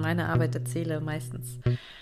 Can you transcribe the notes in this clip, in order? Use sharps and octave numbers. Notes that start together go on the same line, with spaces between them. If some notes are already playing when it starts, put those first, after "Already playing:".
Already playing: A2
B2
B2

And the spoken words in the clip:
meiner Arbeit erzähle, meistens